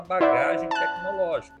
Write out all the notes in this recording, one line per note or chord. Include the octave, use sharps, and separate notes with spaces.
E4 C5 D5 E5 F#5
A5 F#6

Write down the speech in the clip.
bagagem tecnológica.